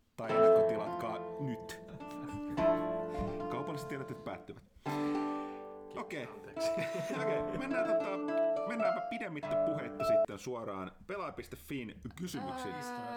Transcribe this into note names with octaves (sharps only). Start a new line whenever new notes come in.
G4
F2 E3 A3 C4 A4
F4
D4
D4
G2 F3 A3 D4 E4
F4
G4
F4
D3 G3 B3 D4 G4
G4
E4
D3 F3 A3 C4
E4
F4
E4
D4
E4
D5
E5
F5
G2 D3 G3 E5
E5